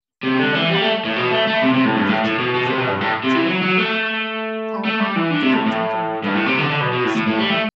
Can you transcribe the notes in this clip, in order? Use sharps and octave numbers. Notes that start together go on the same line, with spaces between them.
C3
D3
E3
G3
A3
A2
B2
A3
A3
C3
C3
A2
G2
A2
A2
B2
B2
C3
B2
G2
A2
C3
E3
F#3
F#3
A3
A3
G3
E3
D3
C3
A2
A2
G2
A2
C3
D3
D3
B2
B2
A2
A2
A2
G3
A3